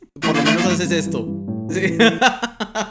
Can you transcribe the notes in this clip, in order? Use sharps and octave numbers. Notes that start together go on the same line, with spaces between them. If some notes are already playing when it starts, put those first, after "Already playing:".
E3 A3
A#3
E3 A3
A#3
G2 A3
G2
E3
G2
A2
E3
E3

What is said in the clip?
por lo menos haces esto. Sí.